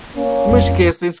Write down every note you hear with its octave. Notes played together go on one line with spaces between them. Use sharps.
A#3 C#4
F2 G3